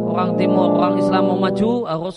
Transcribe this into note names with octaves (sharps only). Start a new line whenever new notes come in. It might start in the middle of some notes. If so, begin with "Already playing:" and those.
Already playing: A#2 F3 G#3
D4
B2 G3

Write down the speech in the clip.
orang timur, orang Islam mau maju harus